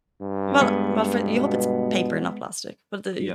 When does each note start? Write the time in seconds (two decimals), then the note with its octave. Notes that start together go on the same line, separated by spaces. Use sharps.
0.21 G2
0.61 G#3 B3
1.22 B2